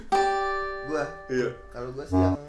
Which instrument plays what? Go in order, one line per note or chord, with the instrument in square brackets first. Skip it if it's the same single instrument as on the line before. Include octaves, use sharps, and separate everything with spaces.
[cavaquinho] G4 D5
[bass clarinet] F#2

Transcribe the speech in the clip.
Gua Iya. kalau gua sih yang